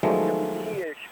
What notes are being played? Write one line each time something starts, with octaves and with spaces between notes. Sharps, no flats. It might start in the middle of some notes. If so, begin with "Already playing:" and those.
D#3 F3 F#3 G#3 A3 B3